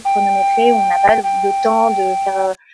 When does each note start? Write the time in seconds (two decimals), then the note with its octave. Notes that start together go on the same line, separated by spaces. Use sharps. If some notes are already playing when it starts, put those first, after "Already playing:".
0.05 G5
1.24 G5